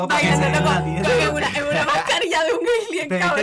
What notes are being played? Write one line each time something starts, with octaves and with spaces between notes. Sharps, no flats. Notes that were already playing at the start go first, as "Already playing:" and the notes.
D#2 F#3